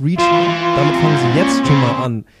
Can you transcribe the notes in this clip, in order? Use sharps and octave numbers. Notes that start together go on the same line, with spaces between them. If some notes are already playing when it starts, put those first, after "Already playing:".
F3 F4
E3
F3
E3 F4
C#3
C3
G#2
A#2 C#4
C#3 C4